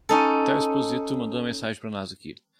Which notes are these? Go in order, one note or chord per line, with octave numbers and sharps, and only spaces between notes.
C#4 D#4 A4